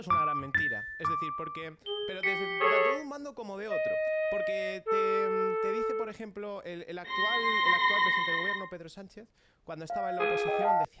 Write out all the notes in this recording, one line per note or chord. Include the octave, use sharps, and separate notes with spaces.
D6
A6
D6
G#4 G7
G4 B6 C#7
G#4 A4 C#5
D#5
A4
C6 A#6
F5
G#4
D#5 G5
F5 F#5 A5